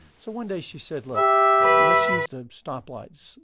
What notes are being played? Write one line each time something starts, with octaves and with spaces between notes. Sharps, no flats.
G4 E5
B4